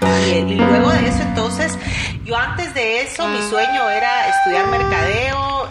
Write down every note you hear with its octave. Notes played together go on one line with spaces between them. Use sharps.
F#2 B4 A#5
A#3 B3
G#3
G5
G4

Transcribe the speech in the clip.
Y, eh, y luego de eso, entonces, yo antes de eso, mi sueño era estudiar mercadeo.